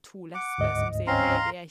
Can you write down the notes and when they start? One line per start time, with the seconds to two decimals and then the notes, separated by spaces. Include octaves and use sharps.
0.34 F#5 D6
0.58 D2 G#2 D#5
1.07 C4 C#4 F5 A#5 C6